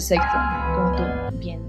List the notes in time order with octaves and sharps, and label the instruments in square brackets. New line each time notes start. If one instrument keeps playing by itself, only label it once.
[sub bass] C#2 [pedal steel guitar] G#5 F6 [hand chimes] C6 E6 G#6
[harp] E1 B3 B6
[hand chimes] D5 D#5 F#5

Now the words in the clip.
sexo, como tú bien